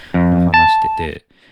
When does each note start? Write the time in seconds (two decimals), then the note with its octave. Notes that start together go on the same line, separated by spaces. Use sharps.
0.14 F2
0.54 A5